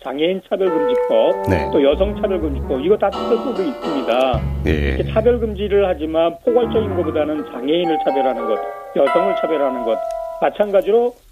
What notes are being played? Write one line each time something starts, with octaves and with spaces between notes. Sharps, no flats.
A4 B4
G3
B1
G#3
C#2
F#3
G2 A#2 E3 F#3 A3 B3
D4 F4
E2 A#2 C#3 E3 B3 D#4
C#2 A#2 F#3
E4
D2
F#2
F4
D6
D4 A#4
G5 G#5
C5 C#5 F#5 G5 A#5
G#4 B4 C#5 D5
C#5 D5 F5
E5 F5 B5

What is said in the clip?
장애인 차별금지법, 네. 또 여성 차별금지법 이거 다 특별법으로 있습니다. 예. 이렇게 차별금지를 하지만 포괄적인 것보다는 장애인을 차별하는 것, 여성을 차별하는 것, 마찬가지로